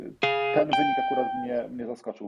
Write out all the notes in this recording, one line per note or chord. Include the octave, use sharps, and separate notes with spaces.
G#4 F5
G5